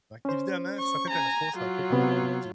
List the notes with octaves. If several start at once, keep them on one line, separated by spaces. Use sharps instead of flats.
C#4 C5
C#6
G#5 A#5
F#3 F4
C3 B3